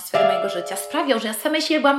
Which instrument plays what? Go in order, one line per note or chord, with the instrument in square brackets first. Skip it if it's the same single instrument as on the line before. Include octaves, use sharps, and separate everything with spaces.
[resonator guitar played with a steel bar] G#4 D5 E5 F5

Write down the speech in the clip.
sfery mojego życia, sprawiał, że ja samej siebie byłam